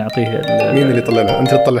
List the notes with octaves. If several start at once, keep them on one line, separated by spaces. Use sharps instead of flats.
D#5 G5
A#4
D5 G5
G4 G#5
A#4 D#5
G4
A#4 F5
A#4 G5 A#5
D5 F5